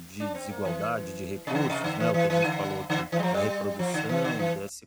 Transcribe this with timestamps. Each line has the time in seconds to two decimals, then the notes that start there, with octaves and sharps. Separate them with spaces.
0.20 D4
0.35 C4
0.49 A#3
0.65 E3
1.47 C3
1.55 D3
1.70 C3
1.84 D3
2.00 E3
2.14 E3
2.30 E3
2.44 D3
2.90 D3
3.12 E3
3.19 G3
3.23 F3
3.34 G3
3.79 F3
3.94 D3
4.09 E3
4.24 D3
4.39 E3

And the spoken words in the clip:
de desigualdade de recursos, né, o que a gente falou aqui da reprodução desse